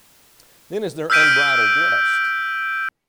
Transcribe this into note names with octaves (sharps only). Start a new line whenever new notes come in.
E6 F6 G6 B6 D7 D#7